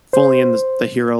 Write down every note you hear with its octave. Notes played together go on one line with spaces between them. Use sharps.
C5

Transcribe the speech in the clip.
fully in the, the hero